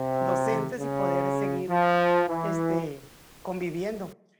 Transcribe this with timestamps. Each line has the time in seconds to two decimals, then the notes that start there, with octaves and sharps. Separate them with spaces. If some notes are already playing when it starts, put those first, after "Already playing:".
Already playing: C3
0.78 C#3
1.68 F3
2.27 E3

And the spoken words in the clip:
docentes y poder seguir este, conviviendo.